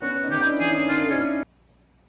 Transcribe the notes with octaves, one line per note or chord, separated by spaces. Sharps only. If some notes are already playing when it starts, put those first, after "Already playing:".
B3 C#4 F#4
C#4 D#4
G4
D4 E4
G#4
C#4 D#4
C#4 D#4 F4
C#4 D4 E4